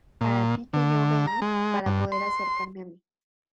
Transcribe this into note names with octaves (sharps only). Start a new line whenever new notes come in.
A#2
D3
A#5
G#3
G2
C6